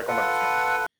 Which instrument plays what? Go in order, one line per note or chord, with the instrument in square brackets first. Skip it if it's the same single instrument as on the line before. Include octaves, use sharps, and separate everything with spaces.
[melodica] F4 A4 B4 F#5